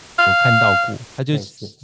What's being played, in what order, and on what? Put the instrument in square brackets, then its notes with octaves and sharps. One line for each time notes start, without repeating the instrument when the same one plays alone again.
[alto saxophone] F5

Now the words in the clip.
有看到过，它就是